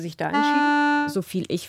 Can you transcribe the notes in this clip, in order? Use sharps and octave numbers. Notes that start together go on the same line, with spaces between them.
D4